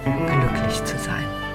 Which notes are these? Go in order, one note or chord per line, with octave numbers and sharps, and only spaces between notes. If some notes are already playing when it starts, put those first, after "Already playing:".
C#3
E3
F#4
A3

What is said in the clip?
glücklich zu sein.